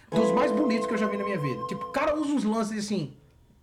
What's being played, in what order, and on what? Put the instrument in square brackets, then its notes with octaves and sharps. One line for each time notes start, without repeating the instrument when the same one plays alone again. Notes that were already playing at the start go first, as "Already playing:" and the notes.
[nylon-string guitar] F2 E4 G#5 [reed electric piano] A4 B4 [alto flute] C6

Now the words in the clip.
Dos mais bonitos que eu já vi na minha vida. Tipo, o cara usa uns lances assim.